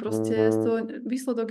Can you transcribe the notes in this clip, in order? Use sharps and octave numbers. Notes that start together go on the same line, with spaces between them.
A2
A2